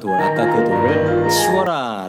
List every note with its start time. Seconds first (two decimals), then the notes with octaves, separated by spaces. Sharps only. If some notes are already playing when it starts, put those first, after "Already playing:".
0.07 G#5
0.18 D#3 A#5
0.36 F4 G#5
0.45 A#5
0.54 A#3
0.70 G2 A#5
0.88 D#3
1.06 F4
1.23 G#3 A#5
1.37 G4 G#5
1.51 A#5